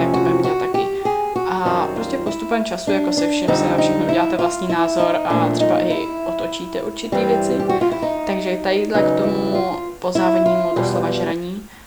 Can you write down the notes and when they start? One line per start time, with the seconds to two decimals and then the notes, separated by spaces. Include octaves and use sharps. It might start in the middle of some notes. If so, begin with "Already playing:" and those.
Already playing: F2 C3 F3 A3 C#4
0.14 F#4
0.44 F#4
0.74 G4
1.05 G#4
1.36 F#4
1.65 F#2 D#3 G3 C4 F#4
1.96 F4
2.27 E4
2.87 D4
3.17 D4
3.48 F2 D3 G3 C4 D#4
3.78 D#4
4.09 E4
4.39 F4
4.69 E4
4.99 D#4
5.30 A#2 F3 A3 D4
5.60 D#4
5.90 E4
7.12 G2 E3 G3 C4
7.60 G4
7.69 F#4
7.81 F4
7.91 E4
8.02 D#4
8.94 E2 C#3 F#3 B3 D#4
9.24 E4
9.55 F4
10.15 E4
10.46 F4
10.76 E2 B2 G3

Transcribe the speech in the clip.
tak to budeme dělat taky. A prostě postupem času, jako se vším si na všechno uděláte vlastní názor a třeba i otočíte určitý věci. Takže tadyhle k tomu pozávodnímu doslova žraní,